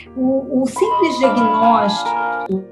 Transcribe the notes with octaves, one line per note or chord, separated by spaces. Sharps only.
B5 C6
D#5
D4 F5 B5 D6
F5 G#5 A5
A#4